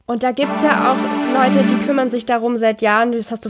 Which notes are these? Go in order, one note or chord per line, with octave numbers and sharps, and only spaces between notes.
G3 A3 D4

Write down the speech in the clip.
Und da gibt's ja auch Leute, die kümmern sich darum seit Jahren, das hast du